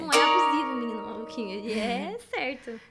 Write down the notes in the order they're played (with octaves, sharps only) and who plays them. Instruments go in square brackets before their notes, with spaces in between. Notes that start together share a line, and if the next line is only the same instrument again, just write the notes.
[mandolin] D#4 A#4 C#5 D5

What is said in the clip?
não é abusivo o menino maluquinho, ele é certo.